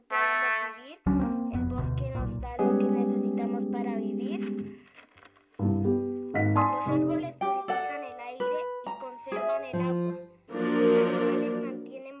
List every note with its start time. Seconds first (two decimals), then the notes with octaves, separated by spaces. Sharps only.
0.12 A3
1.06 D2 F#3 C#4 D4
1.19 A#3 C4
1.53 E1 F2 B3
1.78 D2 B2
2.15 B1 A#2
2.59 G3 G#3 B3 C#4 G4 G#4
5.59 C2 G2
5.84 B3 G4
6.34 G#1 D#5 F#5 B6
6.55 D5 G#5 A5 C6 D#6
6.86 F1 D#4 D5
7.41 G4 G5
7.68 A4 D5 F#5
8.40 B4
8.87 A#5
9.32 G#4 E5
9.73 F3
10.51 F3 F#3 A#3 D4 A#4